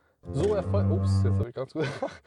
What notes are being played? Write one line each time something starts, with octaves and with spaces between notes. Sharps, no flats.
F2
G2
G2